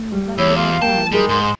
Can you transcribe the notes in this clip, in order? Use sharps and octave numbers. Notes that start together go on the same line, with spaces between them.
G3
E2 E4 C#5
F4 F5
G3 A#3 G5 A5
D3 D#3 G3 G#3 G#4 A#4
G#2 C6